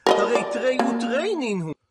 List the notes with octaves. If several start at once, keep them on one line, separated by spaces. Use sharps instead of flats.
A#4 B4 D#5
D5
A#3